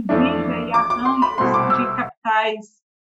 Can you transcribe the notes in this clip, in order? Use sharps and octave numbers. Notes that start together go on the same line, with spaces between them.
F2 E3 A3 D4
D6
D6
C6
B5
C2 B2 A3 C4 C6
D6
E6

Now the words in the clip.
exige aí arranjos de capitais